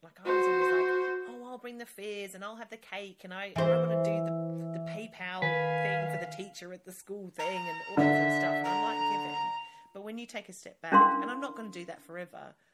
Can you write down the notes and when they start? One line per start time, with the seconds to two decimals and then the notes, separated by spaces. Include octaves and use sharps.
0.25 F#4 C5
3.56 E3 C5
5.42 D#3 B4 F5 G#5
7.39 A#5
7.97 D3 E5
8.63 A#5
10.92 C#4 D4 E4 A#4 F5 C6